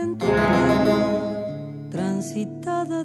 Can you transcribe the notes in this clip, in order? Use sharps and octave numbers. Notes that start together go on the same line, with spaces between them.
D2 C3 F3 G#3 C4
E3
F3
G#3
G#3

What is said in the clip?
en tu pueblo, transitada